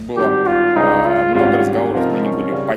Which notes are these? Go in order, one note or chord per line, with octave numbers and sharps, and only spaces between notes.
G#1 G2 D#3 G4
F4
C#2 C#3 G#3 C#4 D#4 G#4
F4
G#1 G#2 G3 C#4 F4 G4
C3 F3 C4 D#4 F4 A#4
C#4
C#3 G3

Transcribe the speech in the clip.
было э, много разговоров, но они были по